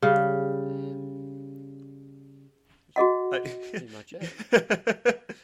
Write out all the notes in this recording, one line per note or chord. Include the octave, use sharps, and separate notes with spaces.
C#3 G3
F#4 G#4 D#5 F#5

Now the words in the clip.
Um, I- pretty much it.